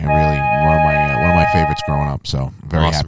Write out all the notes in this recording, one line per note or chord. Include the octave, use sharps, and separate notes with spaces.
D#5 G#5